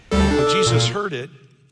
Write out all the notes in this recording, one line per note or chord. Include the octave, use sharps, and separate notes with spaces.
D2 G3 A4
D4 A4
A#2